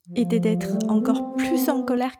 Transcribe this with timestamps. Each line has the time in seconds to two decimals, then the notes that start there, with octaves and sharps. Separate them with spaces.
0.07 F3
0.57 G3
0.72 A3
1.00 B3
1.05 C4
1.30 C4
1.54 B3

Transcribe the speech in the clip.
était d'être encore plus en colère